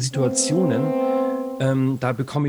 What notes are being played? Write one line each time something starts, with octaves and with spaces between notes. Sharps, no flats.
A3 B3 C4